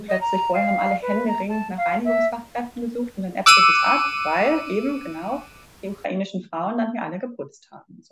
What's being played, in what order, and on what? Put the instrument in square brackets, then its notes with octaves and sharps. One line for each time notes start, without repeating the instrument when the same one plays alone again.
[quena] D#5
A#5
F5
B4
A#5
A5
F5
E5
[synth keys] D6 E6 F#6 C#7 D#7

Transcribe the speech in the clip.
plötzlich, vorher haben alle händeringend nach Reinigungsfachkräften gesucht und dann appte das ab, weil eben genau die ukrainischen Frauen dann hier alle geputzt haben.